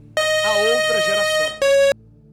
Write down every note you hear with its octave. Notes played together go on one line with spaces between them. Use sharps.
D#5
C#5